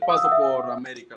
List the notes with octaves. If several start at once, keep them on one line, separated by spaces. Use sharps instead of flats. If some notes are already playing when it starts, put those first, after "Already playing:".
F5
D#6
E6
F#5
E5